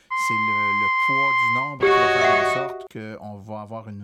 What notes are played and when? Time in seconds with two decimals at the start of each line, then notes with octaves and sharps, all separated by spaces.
0.12 C6
1.83 F#4 G4 C#5 D#5
2.21 E5 F#5